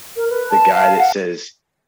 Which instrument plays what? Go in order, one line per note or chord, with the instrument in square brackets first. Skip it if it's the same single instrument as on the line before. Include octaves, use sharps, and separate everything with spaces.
[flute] A#4
B4
A5
F5
F#5